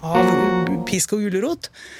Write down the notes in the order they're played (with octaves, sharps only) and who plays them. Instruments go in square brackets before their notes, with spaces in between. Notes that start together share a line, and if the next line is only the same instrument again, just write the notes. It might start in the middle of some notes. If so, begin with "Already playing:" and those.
[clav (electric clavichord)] F3 F#3 A#3 [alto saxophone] F#4